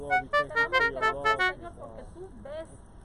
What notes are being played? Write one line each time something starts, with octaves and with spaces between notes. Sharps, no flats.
F#5
D5
A#4
C5
A#4
A4
A4
F#4